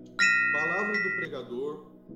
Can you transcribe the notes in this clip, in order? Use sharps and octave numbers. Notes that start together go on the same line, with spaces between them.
F6 A#6 B6 D#7 E7
B6